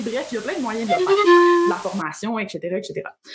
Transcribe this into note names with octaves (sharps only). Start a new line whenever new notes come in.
F5
F#4
G4
G#4
F4